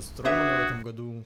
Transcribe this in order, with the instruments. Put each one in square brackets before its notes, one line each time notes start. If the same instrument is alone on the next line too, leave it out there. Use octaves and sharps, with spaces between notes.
[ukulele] D4 B4 E5 [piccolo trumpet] F#4 [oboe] G#4